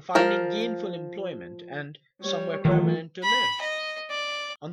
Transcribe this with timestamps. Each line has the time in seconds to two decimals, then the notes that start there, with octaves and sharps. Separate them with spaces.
0.15 F3 A#4
2.21 G3 C#5
2.65 D#3 E3 F#3 A3 F4
3.23 B5
3.61 D#5
4.10 D5